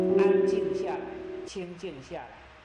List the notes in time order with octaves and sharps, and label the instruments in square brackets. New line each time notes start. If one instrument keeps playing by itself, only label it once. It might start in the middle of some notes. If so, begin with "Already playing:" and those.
Already playing: [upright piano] F#3 E4 F#4
G3 G4